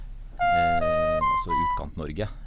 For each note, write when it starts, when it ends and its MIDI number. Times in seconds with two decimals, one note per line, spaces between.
0.40 0.79 77
0.81 1.17 75
1.21 1.40 84
1.49 1.76 83